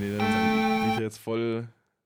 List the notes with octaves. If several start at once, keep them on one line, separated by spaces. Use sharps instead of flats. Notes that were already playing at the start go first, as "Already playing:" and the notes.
A3 G5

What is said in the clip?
wie, Dann, wie, wie ich ja jetzt voll,